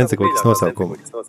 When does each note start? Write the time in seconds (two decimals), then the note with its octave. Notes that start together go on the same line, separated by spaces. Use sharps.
0.24 C6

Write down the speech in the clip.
enciklikas nosaukumu.